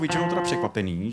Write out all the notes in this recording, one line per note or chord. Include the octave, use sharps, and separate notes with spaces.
F3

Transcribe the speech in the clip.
většinou teda překvapený,